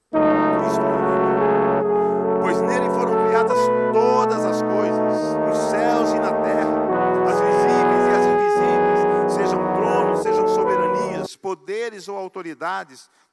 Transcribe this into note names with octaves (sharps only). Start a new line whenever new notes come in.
C#2 C#3 F#3 A3 D#4
E4
F#4
G#4
F#2 C#3 F#3 A3 G#4
A4
B4
A4
B2 A3 B4
A4
D#4
D#2 D#3 A3
E2 B2 F#3 B3 F#4
G#4
E2 D#3 F#3 B3
F#4
G#4
D#2 D#3 F#3 A4
B4